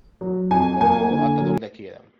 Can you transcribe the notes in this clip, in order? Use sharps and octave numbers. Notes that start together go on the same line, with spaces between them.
F#3
F2 G#5
A#3 G#5
D3
F#3